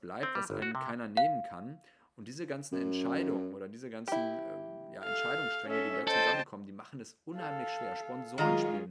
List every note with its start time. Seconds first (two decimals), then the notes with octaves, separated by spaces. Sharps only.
0.23 C4
0.35 G3
0.50 G1
0.62 F#4
0.75 C3
1.17 F5
2.72 F#2
4.08 E4 G4
5.04 A4 F5
5.68 C#4 A4 E5
6.08 A4 C5 D#5 G5 A5
7.36 A4 F5
8.38 D#3 F#3 G#3 F4 G#4 D#5 A#5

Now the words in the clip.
bleibt, was einem keiner nehmen kann. Und diese ganzen Entscheidungen oder diese ganzen äh, ja, Entscheidungsstränge, die da zusammenkommen, die machen es unheimlich schwer. Sponsoren spielen